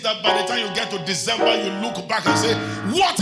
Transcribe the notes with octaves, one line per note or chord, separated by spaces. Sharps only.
F#4 G4 C#5 G#5 A#5 B5
E4 F#4 G4 A#4 D5 D#5
A1 G#2 A#5 D#6 F6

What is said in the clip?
that by the time you get to December, you look back and say, What